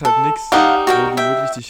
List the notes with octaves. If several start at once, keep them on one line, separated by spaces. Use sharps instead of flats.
A4
G3 D#4 F5 F#5
F#4 A#4 G5
E5 G5